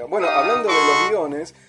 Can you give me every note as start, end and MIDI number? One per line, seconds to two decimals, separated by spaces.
0.22 0.60 63
0.22 0.60 67
0.22 0.60 77
0.22 0.60 87
0.68 1.07 56
0.68 1.07 63
0.68 1.07 66
0.68 1.07 69
0.68 1.07 84
0.68 1.07 85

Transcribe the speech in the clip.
Bueno, hablando de los guiones,